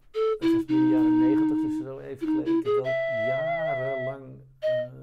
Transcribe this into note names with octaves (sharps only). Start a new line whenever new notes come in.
A4
E4
D#4
E4
D#4
E4
G#4
E5
D#5